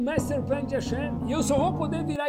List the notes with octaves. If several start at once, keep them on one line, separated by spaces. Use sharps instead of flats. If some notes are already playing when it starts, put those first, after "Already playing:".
F#2 C#3 B3 C#4
A#3 C4
E2 C#3 B3 C#4
A#3 C4
A3 B3
G#3 A#3
F#2 D3 G#3 A#3
G#3 A#3